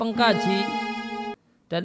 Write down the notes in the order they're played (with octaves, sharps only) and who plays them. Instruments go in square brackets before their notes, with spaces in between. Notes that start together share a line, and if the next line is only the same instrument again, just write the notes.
[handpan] A3 A#3 [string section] G#4